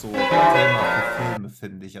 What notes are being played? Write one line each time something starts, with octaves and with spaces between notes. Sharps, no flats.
C4 B4
D3 E3 G3
B4 C#5
F2 A#2
A#2
F2